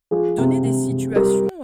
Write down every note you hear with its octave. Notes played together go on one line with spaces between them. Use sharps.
F3 F4 G#4
C3
C3
C3
G3 G4 A#4